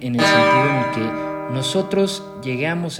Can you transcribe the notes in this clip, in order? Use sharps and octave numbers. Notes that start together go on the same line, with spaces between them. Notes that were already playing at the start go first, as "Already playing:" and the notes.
D#3 G3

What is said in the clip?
en el sentido en el que nosotros llegamos